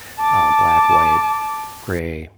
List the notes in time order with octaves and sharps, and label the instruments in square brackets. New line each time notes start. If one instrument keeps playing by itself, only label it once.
[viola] A5 D6